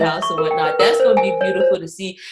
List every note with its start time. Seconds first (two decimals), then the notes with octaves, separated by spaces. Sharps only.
0.01 E5
0.22 C#6
0.38 A#4
0.51 G5
0.65 B4
0.80 A#4
1.00 C5
1.17 G#5
1.41 C#5
1.60 C5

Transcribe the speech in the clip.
White House and whatnot. That's going to be beautiful to see.